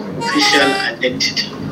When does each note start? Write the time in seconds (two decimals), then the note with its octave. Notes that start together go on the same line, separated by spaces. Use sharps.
0.21 A#4
0.31 C#5
0.41 G#4
0.51 G#4
0.61 G4